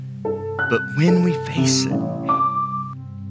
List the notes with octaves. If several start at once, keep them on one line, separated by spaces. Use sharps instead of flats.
A4
F#6
A4
C3
A1
D6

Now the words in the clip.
But when we face it,